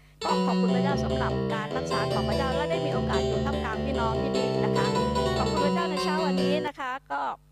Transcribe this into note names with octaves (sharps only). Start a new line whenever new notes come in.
A4
F#3 B4
F#3
C3
D2
C3
C2
D3
E2
C3 C5
D2 D5
E3 D5
E3
C3
D2
C3 G4
D2
D3
D2
C3
C2
C3 A4
C2
D3 B4
A4
D2 B4
C3 B4
F#4
C2 A4
A4
F#3 B4
F#3
F#3 C5
F#3
B2 D5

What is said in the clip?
ก็ขอบคุณพระเจ้าสำหรับการรักษาของพระเจ้าและได้มีโอกาสอยู่ท่ามกลางพี่น้องที่นี่นะคะขอบคุณพระเจ้าในเช้าวันนี้นะคะ ก็